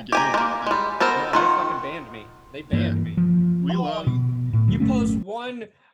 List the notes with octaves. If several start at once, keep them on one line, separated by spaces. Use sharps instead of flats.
G4 G#5 A#5
G#3 A#3
G3 G#3
B3 A4 A#4 C5
D#3 F4 F#5
G2 E3 A#3
F3
B2
A2
D2 F#3
G1 A3 C#4